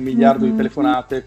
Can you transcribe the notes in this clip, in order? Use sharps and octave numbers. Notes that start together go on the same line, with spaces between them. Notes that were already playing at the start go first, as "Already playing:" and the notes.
A#3
A3
D4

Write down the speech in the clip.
miliardo di telefonate